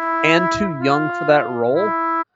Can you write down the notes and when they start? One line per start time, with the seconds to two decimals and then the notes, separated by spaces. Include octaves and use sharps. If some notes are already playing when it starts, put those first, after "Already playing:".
Already playing: E4
0.81 F4
1.74 E4